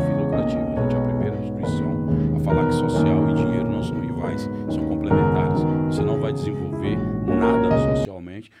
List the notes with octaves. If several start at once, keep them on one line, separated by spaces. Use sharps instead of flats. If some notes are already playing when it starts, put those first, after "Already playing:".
Already playing: E2 C#3 E3 G#3 C#5
B1 B2 A#3 C#4 D#5
B1 B2 G#3 B3 C#5
G#2 F#3 B3
F#1 F#2 D#3 G#3 B3 B4
E1 D#2 D#3 G#3 C#4
E1 E2 D#3 F#3 B3 A#4
F#2 D#3 A#3 C#4
B1 A#2 A#3 C#4
E2 C#3 F#3 B3
G#2 F#3 B3 B4
D#2 D#3 F#3 C#4
G#1 F#2 C#3 F#3 B3 A#4
F#2 D#3 F#3 B3
E2 C#3 F#3 G#4
F#2 C#3 G#3 C#4
E4
A#1 G#2 E3 G#3 C#4 F#4
A#1 A#2 A#3 C#4 F#4
A#4
C#5
C#2 B2 G#3 C#4 D#5